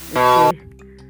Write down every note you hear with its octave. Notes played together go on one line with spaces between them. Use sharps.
B2